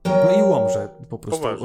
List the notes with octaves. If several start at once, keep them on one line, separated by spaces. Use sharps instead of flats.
F#3 A#4 G5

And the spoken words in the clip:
no i łomże po prostu Poważnie.